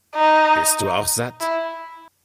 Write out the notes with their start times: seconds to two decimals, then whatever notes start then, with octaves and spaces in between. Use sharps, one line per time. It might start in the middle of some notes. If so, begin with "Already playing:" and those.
0.15 D#4
1.41 E4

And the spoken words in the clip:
bist du auch satt?